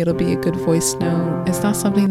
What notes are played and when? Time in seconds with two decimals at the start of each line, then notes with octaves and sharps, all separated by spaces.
0.11 C3
0.55 C3
1.01 C3 F3
1.11 D#3
1.21 F3
1.46 C3 F3
1.91 G3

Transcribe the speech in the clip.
it'll be a good voice note. It's not something